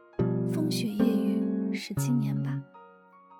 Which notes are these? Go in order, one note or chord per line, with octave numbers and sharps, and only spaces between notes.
B2 F3 G3
G3 A3 C4
C#3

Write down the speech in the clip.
风雪夜雨十七年”吧。